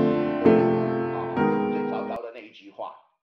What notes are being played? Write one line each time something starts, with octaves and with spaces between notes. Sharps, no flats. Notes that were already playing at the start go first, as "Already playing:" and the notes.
Already playing: D3 F3 A3 C4
C3 F3 A3
D#3 G#3 B3 A#4